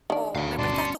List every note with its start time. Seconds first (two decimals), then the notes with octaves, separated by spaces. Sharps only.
0.10 D#3 D4
0.35 D2 C#5 F5
0.58 G2 B2 D5 A5 C6
0.72 C#4